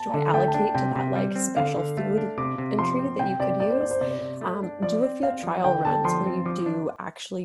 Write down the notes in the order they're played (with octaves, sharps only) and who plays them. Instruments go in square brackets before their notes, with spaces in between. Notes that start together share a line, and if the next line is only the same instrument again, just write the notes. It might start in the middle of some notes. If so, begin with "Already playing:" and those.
Already playing: [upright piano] A5
[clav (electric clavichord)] D3
[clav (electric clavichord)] A3 [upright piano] G5
[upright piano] A5
[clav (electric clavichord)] D4
[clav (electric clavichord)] C3 [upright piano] G5
[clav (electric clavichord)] C3
G3
C4
[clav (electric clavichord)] D3 [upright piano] F5
[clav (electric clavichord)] D3
A3
D4
[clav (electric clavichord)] C3 [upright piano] D6
[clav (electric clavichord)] C3
[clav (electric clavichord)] F3 [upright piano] C6
[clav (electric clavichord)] C4
[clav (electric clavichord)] C3 [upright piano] G5
[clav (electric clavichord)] C3 [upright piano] D5
[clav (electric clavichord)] A3 [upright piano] D5
[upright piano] C5
[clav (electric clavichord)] D4 [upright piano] D5
[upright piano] C5
[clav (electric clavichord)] C3 [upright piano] D5
[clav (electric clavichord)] C3
A3
D4
[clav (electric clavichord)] F3 [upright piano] D5
[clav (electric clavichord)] C4
[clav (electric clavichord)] C4 [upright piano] F5
[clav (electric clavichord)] F3
[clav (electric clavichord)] D3 [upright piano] G5
[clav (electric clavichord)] D3 [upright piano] A5
[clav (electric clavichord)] F3 [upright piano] C6
[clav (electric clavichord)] C4
[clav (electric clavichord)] F3 [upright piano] D6
[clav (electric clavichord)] D4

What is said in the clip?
do i allocate to that like special food entry that you could use um, do a few trial runs where you do actually